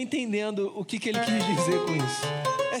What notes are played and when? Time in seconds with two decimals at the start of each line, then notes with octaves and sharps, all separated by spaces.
1.14 A#3
1.27 F#3
1.40 A4
1.57 C4
1.71 G#4
1.87 E4
1.99 G#4
2.23 D3
2.45 C5
2.59 C#5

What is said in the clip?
entendendo o que, que ele quis dizer com isso. É